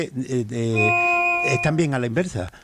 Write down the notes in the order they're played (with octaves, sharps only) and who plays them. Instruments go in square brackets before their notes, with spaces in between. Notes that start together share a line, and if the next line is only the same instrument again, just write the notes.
[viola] F4 [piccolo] D#7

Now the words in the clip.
eh, eh, es también a la inversa.